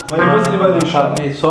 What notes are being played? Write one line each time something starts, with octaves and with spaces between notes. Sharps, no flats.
F3 A#3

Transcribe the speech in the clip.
mas depois ele vai deixar. Só,